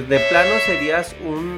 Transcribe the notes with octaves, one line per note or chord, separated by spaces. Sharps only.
C#5 E5